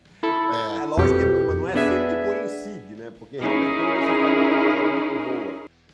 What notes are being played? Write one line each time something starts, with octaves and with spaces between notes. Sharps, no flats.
E4 A4
F2 B2 G4 C#7
B3 D4 G#4 E5 G#5
C#4 D#4 E4 G#4 A#4